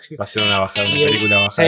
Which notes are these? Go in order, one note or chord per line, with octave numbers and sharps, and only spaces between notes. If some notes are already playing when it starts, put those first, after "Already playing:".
E4
C#4
E4
E4
B4
F#4
A4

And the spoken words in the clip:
Va a ser una, bajada, una Y el- película bajada